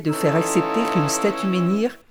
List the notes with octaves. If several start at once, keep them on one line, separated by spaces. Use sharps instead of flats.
E3 C#4 D#4 F4 A4 E6